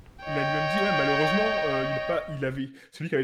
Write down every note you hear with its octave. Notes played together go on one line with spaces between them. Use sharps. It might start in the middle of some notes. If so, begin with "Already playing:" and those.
C#5 D#5 G5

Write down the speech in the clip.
il a lui-même dit, ouais, malheureusement, euh, il a pas, il avait celui qui avait